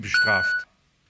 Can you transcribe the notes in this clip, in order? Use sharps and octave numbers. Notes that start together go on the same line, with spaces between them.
F#6